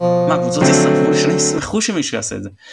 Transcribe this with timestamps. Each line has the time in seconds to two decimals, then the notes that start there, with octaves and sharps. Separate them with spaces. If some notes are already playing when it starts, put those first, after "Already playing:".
Already playing: B2 F3
0.61 D3 F#3 A3 C4